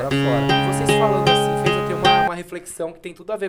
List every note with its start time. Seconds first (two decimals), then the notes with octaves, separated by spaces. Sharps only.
0.11 C#3
0.49 G#3 G5
0.89 G#3
1.27 G#3 G5
1.66 G#3
2.05 G#3 G5